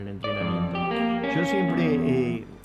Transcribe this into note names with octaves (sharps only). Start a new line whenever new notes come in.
D5
F2
G4
A#3
C#4
E2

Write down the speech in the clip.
el entrenamiento. Yo siempre, eh,